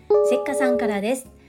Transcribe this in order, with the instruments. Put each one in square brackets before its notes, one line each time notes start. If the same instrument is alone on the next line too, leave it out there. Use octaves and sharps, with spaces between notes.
[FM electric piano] G#4 D5